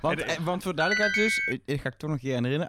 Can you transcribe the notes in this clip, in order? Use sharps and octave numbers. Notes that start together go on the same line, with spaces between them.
F#6
B6
G6
C#7